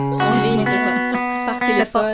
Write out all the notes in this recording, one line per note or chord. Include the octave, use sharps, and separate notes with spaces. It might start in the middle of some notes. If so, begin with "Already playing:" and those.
Already playing: C#3
F#4
B3
B3
B3